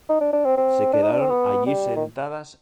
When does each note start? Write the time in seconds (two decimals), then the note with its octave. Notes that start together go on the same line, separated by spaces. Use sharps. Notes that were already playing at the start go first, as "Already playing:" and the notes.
0.09 D#4
0.21 D4
0.33 D4
0.45 C4
0.57 C4
0.93 D4
1.03 D#4
1.12 D4
1.21 C4
1.30 B3
1.66 G3
1.96 D#3